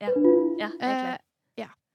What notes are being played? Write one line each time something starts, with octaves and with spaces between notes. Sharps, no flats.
B4
D4
F4
E4